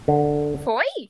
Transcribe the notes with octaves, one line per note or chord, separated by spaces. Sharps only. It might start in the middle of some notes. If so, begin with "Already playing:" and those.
D3